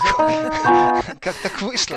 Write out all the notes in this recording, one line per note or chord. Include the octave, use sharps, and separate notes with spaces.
B5
D#4 D#5
B3 F4 G#5 C#6 G6